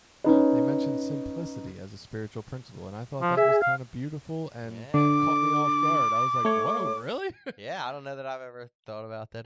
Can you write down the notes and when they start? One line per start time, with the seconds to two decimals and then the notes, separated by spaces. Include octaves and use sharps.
0.24 C#4 D#4 B4
3.21 F3
3.37 G#4 E5
3.61 F5
4.94 D3 D6
6.45 A3 C#5